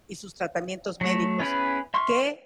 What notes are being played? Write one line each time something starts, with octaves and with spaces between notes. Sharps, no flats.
F#3 A3
B3 C#4 E4 G#4 B4
E5 C6 C#6 F6